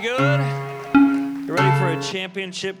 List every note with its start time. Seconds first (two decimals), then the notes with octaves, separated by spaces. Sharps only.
0.18 C#3
0.95 C#4
1.57 C#3 A4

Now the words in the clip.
good? You ready for a championship